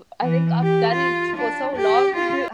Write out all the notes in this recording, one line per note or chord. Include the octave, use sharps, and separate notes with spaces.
E3
G4
F4
D4
G4
F4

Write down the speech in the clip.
I think I've done it for so long.